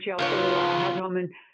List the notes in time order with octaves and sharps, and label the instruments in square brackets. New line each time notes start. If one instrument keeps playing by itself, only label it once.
[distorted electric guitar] C#3 B3 [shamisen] A#3 D#4 C#5 [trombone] F4